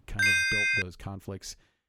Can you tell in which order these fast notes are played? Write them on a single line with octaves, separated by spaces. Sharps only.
G6 C7 D#7